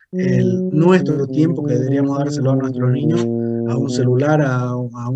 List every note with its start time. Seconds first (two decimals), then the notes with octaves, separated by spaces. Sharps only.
0.14 F#3
0.71 F#3
1.00 C#3
1.28 C3
1.58 D3
1.86 C#3
2.15 D3
2.44 C3
2.73 B2
3.02 A#2
3.89 B2